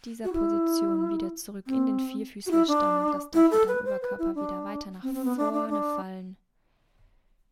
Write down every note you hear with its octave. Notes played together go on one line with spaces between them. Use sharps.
F#4
E4
C4
F#4
E4
D4
E4
A4
B4
C5
B4
E4
D4
C4
C4
B3
D4
D4
D4